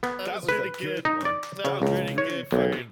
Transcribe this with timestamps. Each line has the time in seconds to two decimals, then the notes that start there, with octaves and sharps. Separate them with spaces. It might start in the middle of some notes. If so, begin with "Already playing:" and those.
0.03 B3
0.49 B4
1.05 D#4
1.25 D5
1.64 C#3
1.82 C#2
2.18 C#5
2.52 B1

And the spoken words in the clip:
that, was was, really a good, good. one. That That, was was, really really, good, fucking Karen.